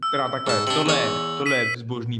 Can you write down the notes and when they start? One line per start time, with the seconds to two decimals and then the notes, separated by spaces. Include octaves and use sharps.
0.03 E6
0.47 G#2 A5
0.67 C3 D4 F#7
0.86 E2 C#5
1.46 B6 D#7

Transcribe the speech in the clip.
teda takhle, tohle je, tohle je zbožný